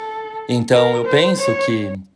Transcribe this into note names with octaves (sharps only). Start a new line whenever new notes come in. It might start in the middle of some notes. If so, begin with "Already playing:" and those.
Already playing: A4
A#4
C5
C#5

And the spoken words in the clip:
Então, eu penso que